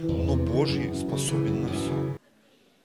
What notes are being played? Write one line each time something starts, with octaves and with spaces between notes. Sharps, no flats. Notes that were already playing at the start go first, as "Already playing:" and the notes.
Already playing: E3
E2
C3
C#3
F#2
F#2
C#3
C#3 E3
F#2
F#2 E3
C#3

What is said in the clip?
Но Божий способен на все.